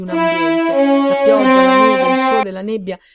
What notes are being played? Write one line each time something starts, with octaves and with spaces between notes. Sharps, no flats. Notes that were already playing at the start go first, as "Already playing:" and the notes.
E4
C#4
C4
C4